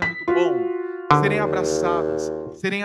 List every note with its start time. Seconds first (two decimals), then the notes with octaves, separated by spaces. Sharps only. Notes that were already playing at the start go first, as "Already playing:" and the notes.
0.02 B6
0.28 F4 F#4
1.11 D#2 D3